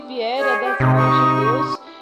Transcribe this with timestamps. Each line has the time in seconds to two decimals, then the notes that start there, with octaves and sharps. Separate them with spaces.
0.36 G#4 C#5 D#5
0.64 G4
0.80 C3 D#4 D#5
0.93 D#4 C#6